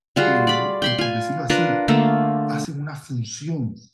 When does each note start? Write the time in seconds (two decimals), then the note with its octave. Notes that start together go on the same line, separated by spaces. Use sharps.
0.16 G3 F4 F#4 G#4
0.47 D5 B5
0.82 G5 B5 C6
0.98 F4 G#5
1.50 D4 F4 A#4 B4
1.88 D3 A3 A#3 F4